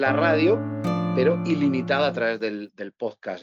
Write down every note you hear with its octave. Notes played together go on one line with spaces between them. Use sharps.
A2 C#4 D4
F3 D5